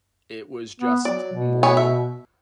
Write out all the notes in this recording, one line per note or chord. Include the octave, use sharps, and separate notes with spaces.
B3
F#3 D5
B2
B3 C#5 G#5
E5